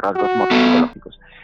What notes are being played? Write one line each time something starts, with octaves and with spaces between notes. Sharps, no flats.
F#4
B3 A4